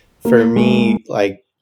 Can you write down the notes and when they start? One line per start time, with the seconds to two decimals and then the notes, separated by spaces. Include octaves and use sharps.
0.25 A#3
0.56 G#3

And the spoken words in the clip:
for me, like